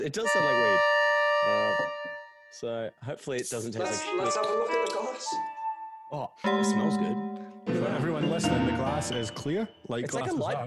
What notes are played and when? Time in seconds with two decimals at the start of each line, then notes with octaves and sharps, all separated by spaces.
0.25 D5 A#5
3.84 D#4
4.06 G#4
4.24 D5
4.69 E4
5.26 A5
6.44 G#3 A3 G4 F#5
7.66 B2 F3 A3 B3
8.20 E3 F3 G#3 F7
8.44 E2 A#2 D4 D#4 F5 F7
8.86 F2 D5
9.12 F#7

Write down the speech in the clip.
It does sound like weed. Uh, so hopefully it doesn't taste Let's like let's shit. have a look at the glass. Oh, that smells good. For everyone listening, the glass is clear, like It's like a light are.